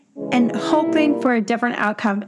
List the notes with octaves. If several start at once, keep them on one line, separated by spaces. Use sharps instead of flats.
C#3 E3 G#3 C#4
E4
A#2 G3 A#3